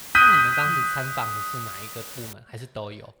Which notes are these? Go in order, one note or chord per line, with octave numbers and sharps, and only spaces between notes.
D#6 F#6 G6 B6 D#7